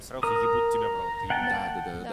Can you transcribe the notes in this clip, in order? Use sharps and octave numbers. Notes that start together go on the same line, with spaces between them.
A#4 A#5 D#6
F#5 G5 A5